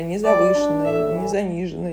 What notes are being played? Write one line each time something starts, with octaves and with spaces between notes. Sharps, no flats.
G3 D5
D4
A2 E5
E3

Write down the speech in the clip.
не завышенная, не заниженная,